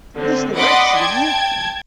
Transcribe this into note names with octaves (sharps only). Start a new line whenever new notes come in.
D3 C4
D5 D#5 F#5 B5 C6 D6
G5 A5 G#6